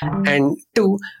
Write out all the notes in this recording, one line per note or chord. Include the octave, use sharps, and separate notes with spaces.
D3
D#3
G3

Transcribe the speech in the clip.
And two,